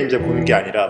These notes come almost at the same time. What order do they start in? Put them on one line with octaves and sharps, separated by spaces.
E2 E3 B2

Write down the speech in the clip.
이제 보는 게 아니라